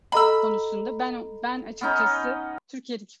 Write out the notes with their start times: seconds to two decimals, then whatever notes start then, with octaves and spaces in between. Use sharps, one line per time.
0.12 A4 D#5 A#5 B5 E6
1.81 B3 C#4 D#4